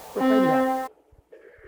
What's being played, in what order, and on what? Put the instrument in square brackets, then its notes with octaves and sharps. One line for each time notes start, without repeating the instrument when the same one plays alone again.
[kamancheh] C4